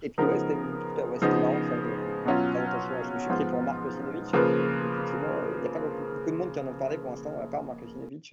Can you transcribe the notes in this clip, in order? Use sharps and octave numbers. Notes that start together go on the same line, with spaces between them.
C#3 F3 B3 D#4 A#4
C#3 F3 B3 D#4
B2 F#3 C#4 F4
G#2 F3 B3 F4
C#3 F3 A#3 F4 B4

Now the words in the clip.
Et puis, ouais, c'était marrant de faire une, présentation. Je me suis pris pour Marc Rosinovich, parce qu'effectivement, il n'y a pas beaucoup de monde qui en ont parlé pour l'instant, à part Marc Rosinovich.